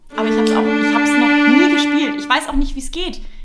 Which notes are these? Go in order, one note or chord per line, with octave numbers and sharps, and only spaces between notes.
A3 D4
D4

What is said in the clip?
Aber ich habe es auch, ich habe es noch nie gespielt. Ich weiß auch nicht, wie es geht.